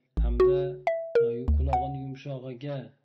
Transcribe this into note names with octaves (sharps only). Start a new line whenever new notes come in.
A1
F#4
E5
A#4
D2
F#5